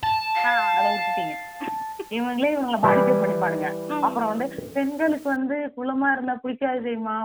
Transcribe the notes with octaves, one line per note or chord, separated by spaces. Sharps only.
A5
F5
E3 G3 E4